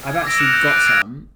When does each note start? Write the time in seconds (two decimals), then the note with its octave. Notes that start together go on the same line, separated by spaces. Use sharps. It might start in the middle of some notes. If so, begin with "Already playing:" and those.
0.07 G#6
0.24 D6 E6 A#6 D7
0.38 F6 F#6 C#7 E7 F7
0.52 E6 G6 A6
0.67 F#6 G6 C7 D7 D#7
0.87 F6 G#6 A#6 C7 D7